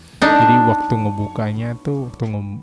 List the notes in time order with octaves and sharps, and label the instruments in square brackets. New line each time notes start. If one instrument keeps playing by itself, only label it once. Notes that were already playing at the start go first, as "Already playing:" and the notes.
[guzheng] D4 D#4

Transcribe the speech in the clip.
Jadi waktu ngebukanya tuh waktu nge